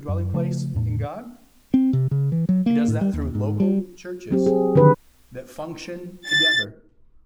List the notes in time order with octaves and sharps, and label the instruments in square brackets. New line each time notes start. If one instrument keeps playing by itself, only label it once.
[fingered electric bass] F#2
C#3 F3 A3
E2 A2
C4
C3
C#3
E3
F#3
A#3
A2
G3
D#2
G#2
G3
[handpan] F#3 C4 G4
G#4
D3 D#3 F3 B4
[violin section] A6